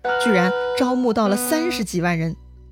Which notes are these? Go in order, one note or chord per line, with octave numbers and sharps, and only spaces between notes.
B4 F#5 A#5 F6
B3